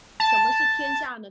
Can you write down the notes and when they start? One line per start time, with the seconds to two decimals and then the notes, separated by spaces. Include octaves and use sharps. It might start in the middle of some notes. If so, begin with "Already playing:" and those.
0.20 A5